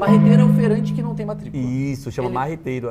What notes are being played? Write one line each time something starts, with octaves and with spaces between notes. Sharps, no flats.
D#3 G#3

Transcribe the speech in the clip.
Marreteiro é o feirante que não tem matrícula. Isso, chama Ele- marreteiro.